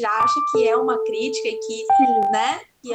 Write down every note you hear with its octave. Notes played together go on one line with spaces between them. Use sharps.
D6
A4
G5